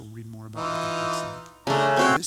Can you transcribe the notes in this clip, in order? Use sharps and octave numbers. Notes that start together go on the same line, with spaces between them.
E3 D#4 F4
C#3 A3 D4 A#5
C4 F#4 C#5 G5 C6